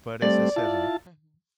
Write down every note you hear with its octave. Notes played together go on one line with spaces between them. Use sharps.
G3 A3 C4 D5
E4 F4 A5